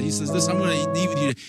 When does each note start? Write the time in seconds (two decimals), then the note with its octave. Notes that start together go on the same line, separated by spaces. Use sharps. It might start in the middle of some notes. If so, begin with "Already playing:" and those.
Already playing: G#2 G#3
0.29 E3 C#5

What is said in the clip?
He says, Listen, I'm going to eat with you.